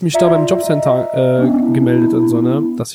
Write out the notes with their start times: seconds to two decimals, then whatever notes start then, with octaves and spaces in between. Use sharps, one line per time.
0.14 F4 D5 E5 A#5
0.65 D#5
1.38 B3 C#4 D4
1.61 E4